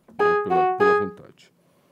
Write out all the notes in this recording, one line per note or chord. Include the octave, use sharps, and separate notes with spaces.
G#4
F#4
G#4